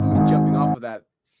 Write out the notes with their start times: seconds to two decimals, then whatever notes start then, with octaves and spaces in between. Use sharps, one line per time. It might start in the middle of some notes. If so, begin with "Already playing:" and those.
Already playing: G#1 G#2 D#3
0.12 G#1 G#2 D#3